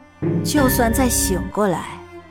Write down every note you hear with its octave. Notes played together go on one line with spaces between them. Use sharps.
G#2 D3 E3 F3 G#3
G1 C2 G3 C#4 A#5 A6